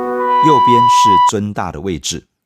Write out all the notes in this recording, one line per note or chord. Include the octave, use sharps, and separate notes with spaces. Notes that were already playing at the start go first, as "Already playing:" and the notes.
Already playing: B3 F#4
B5